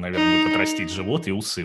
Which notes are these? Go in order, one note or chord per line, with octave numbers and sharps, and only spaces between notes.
D#4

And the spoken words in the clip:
наверное, будет отрастить живот и усы.